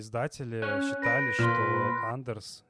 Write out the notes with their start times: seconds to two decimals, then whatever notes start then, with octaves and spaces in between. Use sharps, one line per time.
0.62 C#4 F#6
1.02 B4 A#6 D7
1.39 A#2 C6 F6